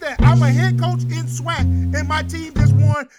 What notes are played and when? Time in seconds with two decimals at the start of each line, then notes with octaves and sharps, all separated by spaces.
0.19 B2 A#3
1.59 F2
2.56 G#2 C#3